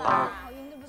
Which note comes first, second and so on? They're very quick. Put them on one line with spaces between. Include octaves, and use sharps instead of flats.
A2 C3 F3